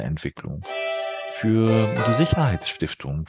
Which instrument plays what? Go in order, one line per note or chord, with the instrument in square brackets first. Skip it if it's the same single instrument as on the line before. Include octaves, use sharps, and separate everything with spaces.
[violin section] G4 D5 E5
F4 A4 C5
[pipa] F#4 B4 D#5 [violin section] G4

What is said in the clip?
Entwicklung für die Sicherheitsstiftung,